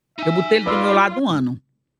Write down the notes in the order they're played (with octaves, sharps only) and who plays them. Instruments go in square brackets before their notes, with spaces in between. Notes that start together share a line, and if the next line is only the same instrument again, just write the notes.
[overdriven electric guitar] D#4 G#5 [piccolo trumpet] E5
[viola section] F4 [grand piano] B4 D5 E6 [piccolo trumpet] D6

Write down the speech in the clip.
Eu botei ele do meu lado um ano.